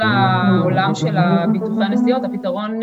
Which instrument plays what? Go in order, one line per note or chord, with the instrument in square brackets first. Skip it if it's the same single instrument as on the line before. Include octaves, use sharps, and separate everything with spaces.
[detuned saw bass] A2
B2
G3
F#3
E3
D#3
C3
D#3
D#3
E3
F#3
G3
A3
A3
A3
B3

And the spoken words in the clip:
העולם של הביטוחי הנסיעות, הפתרון